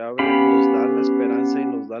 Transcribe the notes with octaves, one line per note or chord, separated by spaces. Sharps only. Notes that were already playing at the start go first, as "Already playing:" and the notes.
B3 C#4 G4 F5 B5